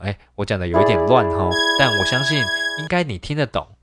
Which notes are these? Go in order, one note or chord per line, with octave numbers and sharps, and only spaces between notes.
E4 G#4 D5
G#6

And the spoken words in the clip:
哎，我讲的有一点乱哈，但我相信应该你听得懂。